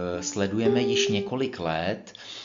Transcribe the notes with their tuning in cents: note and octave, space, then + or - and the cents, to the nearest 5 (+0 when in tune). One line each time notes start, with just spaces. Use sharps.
D4 -30
G4 +30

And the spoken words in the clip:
sledujeme již několik let